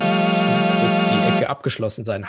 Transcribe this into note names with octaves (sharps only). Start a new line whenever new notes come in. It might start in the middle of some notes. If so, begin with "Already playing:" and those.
F3 G3 A3 C#5 D#5 F5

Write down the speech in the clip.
so grob die Ecke abgeschlossen sein.